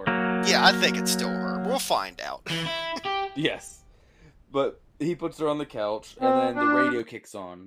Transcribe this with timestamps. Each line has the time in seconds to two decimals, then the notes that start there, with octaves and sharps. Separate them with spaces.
0.07 F#3 A#3
2.50 E3
2.67 E4
3.06 G4
6.21 C4
6.55 D4